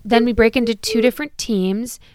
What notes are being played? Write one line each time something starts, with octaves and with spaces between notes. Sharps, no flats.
A4
A#4
A#4
A4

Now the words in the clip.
Then we break into two different teams